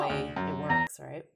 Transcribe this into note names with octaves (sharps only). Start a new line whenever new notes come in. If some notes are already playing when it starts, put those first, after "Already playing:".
D2
F#2
E2 A#5